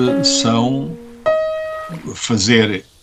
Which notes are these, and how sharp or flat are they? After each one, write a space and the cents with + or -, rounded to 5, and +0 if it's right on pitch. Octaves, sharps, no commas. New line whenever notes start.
C#4 -5
A#3 +20
D#5 +20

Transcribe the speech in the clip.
são fazer,